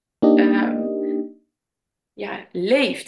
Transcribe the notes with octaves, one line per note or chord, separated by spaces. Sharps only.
A#3 D4 D#4 G4 D#5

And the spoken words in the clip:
ehm, ja, leeft.